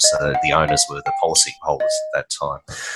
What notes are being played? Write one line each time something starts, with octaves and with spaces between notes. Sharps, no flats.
D#5
F#5
F5
G5
G7
D#5